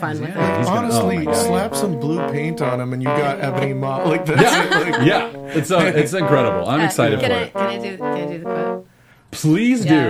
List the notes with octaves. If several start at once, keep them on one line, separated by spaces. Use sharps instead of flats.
E3 G3
A#3
D3 A#3
C#3 A#3
C#3
B2
D3 G3
F#3
F#3
F#3
D3 A#3
C#3
A#2
B2 G3
A#2
A#2 G3
D3 B3
F#3 A#3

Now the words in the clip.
fun with yeah. it. Like He's gonna- oh honestly, God, slap yeah. some blue paint on him, and you got Ebony Maw. Like that's Yeah, it. Like, yeah, it's uh, it's incredible. I'm Uh, excited can for I, it. Can I do? Can I do the quote? Please Yeah.